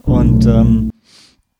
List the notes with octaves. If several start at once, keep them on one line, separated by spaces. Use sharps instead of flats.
B1 A2 D3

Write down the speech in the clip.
Und ähm,